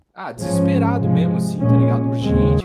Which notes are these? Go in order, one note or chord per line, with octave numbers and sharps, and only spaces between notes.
G#2 F3 G#3 C#4
C3 F3 G#3
A#2 G#3 C#4
D#2 C#3 G#3 C4